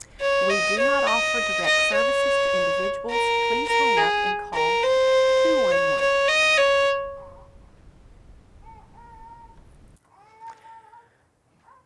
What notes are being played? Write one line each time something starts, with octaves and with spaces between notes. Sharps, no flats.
C#5
D#5
C#5
D#5
D#5
C#5
A#4
A#4
G#4
A#4
C5
C#5
C#5
D#5
C#5